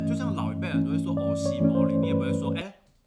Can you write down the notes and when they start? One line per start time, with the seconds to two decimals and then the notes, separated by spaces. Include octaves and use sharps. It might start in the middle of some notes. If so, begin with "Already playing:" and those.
Already playing: G2 E3 A3 C#4 D#5
0.30 G2
0.73 E3 A3 C#4
1.17 G2 D5
1.46 C#5
1.60 E3 A3 C#4
1.75 C5
2.03 G2 B4